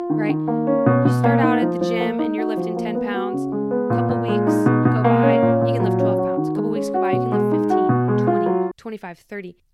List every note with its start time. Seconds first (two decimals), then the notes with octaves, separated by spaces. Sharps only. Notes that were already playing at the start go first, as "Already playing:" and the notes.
Already playing: F4
0.10 D#3
0.29 D#3
0.47 A#3
0.67 C#4
0.86 B2
1.05 B2
1.24 A#3
1.43 D#4
1.62 F3
1.81 F3
2.00 A#3
2.19 D#4
2.38 F#4
2.57 F3
2.76 A#3
2.95 B3
3.14 F#4
3.33 C#3
3.52 G#3
3.71 B3
3.90 A#2
4.09 A#2
4.28 G#3
4.47 D#4
4.66 B2
4.85 B2
5.04 A#3
5.23 C#4
5.42 A#2
5.61 A#2
5.80 F#3
5.99 C#4
6.18 F#4
6.37 D#3
6.56 G#3
6.75 C#4
6.94 F#4
7.13 B2
7.32 G#3
7.52 D#4
7.70 F#4
7.89 B2
8.08 G#3
8.27 F4
8.46 F#3